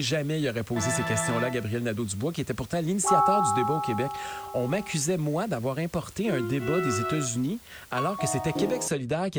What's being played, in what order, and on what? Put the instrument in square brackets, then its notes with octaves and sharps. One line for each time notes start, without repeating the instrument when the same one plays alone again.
[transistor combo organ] E3 A5 [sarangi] E5
[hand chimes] G4 G5 G#5 C#6 E6
[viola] F4
F#4 E5
[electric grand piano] C#6
[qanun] D#4 [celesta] E5 F#5
[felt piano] D#3 [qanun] F3 G#3 A#3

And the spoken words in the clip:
Jamais il aurait posé ces questions-là Gabriel Nadeau-Dubois, qui était pourtant l'initiateur du débat au Québec. On m'accusait, moi, d'avoir importé un débat des États-Unis, alors que c'était Québec solidaire qui